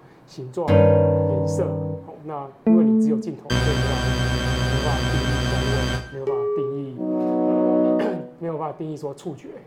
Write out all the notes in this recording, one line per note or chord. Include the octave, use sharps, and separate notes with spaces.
G2 D#3 C#4
A3
C2 B2 G6
G#4
F#3 B3 D#4